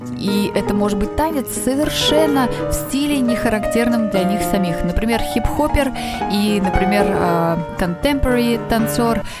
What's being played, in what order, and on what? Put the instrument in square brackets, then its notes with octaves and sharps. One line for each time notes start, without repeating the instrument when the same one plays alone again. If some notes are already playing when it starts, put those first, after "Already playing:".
[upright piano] B2
G#3 A#4
B2 A#4
G#4
D4
G#4
D#4
G#3
G#3
D3
B4
G#3 A#4
G#4
A#4
D3
B4
B4
D#4 D5
D3
G#3 D5
D#5
B2
F5
D4 D#5
D4
F3 F5
F3
D4
D4
G#5
D4 F#5
F#5
D#3 G#5
A#5
A#3 G#5
A#3 F#5
F#5
G#3 G#5
F3
G#5
F3 F#5
D4 G#4
G#4
D3 A#4
D3
D3
D4
D3 A#4
G#3
D3
D3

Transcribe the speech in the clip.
И это может быть танец совершенно в стиле не характерном для них самих. Например, хип-хопер и, например, а, contemporary танцор